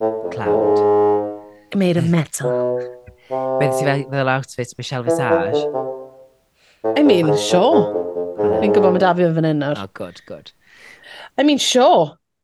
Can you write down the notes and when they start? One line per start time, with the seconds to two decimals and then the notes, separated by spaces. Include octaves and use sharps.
0.01 A2
0.24 F2
0.45 G#2
0.54 A2
0.61 G#2
2.44 B2
3.32 C3
5.07 E3
5.30 E3
5.52 D3
5.73 C3
6.84 A2
7.06 G#2
7.28 G#2
7.50 A2
7.71 G#2
7.94 F2
8.16 F2
8.38 G#2
8.51 A2
8.64 G#2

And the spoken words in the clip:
cloud. Made of metal. Beth sy'n fel outfit Michelle Visage? I mean, sure. Fi'n gwybod mae Dafi yn fan hyn nawr. Oh, good, good. I mean, sure.